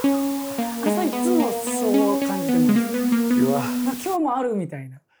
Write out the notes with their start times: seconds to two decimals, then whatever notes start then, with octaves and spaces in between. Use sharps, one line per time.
0.04 C#4
0.58 A#3
0.86 G#3
1.13 B3
1.40 A#3
1.67 B3
1.94 C#4
2.22 C#4
2.49 B3
2.69 G#3
2.76 A#3
2.94 B3
3.12 A#3
3.30 B3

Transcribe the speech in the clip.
朝いつもそう感じてます。うわ、あ今日もあるみたいな。